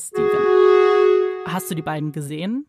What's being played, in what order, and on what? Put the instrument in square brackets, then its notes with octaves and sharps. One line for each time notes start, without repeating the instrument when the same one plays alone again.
[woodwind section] F#4 G#4